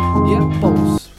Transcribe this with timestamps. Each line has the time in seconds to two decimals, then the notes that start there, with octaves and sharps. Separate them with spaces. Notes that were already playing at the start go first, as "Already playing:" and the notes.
Already playing: F2 C6
0.13 C3 D#3 G#3
0.38 G#1
0.64 G#2 F3 G#3